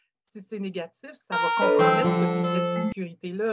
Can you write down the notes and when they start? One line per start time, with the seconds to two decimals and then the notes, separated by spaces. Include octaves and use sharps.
1.32 A#4
1.62 D4 A4 B4 C#5 D#5
1.79 E3 G3 C4 C5 G5 A5 E6
2.04 D3 F3
2.44 A4 C5
2.76 G#3 A3